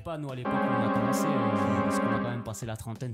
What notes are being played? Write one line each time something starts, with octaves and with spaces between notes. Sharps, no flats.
G3 G#3 C4 C#4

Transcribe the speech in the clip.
pas. Nous, à l'époque, on a commencé, euh, parce qu'on a quand même passé la trentaine